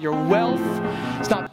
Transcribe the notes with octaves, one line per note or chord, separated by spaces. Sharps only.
C4
F3
A2
G#3
C#2
B2
C#2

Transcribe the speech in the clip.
your wealth, It's not